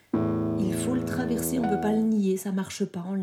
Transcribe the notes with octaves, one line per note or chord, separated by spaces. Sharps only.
E2 A2
F#5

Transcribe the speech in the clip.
il faut le traverser, on ne peut pas le nier, ça marche pas en le